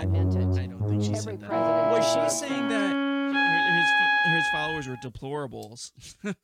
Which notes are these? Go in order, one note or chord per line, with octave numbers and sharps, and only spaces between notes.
F#2
G#2
A#2 E4
C#4
G#5